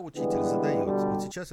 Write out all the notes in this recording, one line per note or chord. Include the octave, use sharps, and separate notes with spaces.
D3 E3 G3 G#3 B3
B2 D3 G3